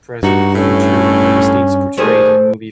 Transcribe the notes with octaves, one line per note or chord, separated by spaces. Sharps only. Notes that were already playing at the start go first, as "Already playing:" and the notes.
G2 D#4 F#4
A2 A3 C#4
D#3 G3 A3 G#4 C5